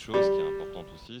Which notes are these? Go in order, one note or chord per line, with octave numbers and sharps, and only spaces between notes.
G3